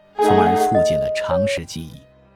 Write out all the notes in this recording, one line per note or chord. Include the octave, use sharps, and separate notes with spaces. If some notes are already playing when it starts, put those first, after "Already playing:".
A3 D#4 G#4 G#5
F#5
G#5
F#5
F#5
D#5
C#5